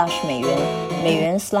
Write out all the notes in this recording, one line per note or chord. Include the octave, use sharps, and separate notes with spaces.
C4 D#4 F4 F5 G#5
E3 F4 B4 C#5 E5
A2 E3 A3 D#4 F#4
D3 D#3 F3 D#4
C2 G#3 A5 A#5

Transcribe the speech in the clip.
美元、美元